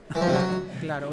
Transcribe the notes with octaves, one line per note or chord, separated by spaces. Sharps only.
E3
F3
C3
F#3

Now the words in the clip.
Claro, claro.